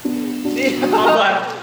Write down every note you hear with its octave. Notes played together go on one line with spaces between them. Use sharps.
B3 D4
D4 F#4
D4 F#4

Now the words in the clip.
Di Kabar.